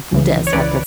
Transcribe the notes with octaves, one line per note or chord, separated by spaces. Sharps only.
C#2 C#3 E3
C#5
C#2 C#3 E3 B4 D5